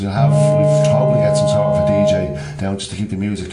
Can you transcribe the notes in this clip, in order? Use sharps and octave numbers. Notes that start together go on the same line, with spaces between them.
D3 G#3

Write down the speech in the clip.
We'll have. We've hoping to get some sort of a DJ down just to keep the music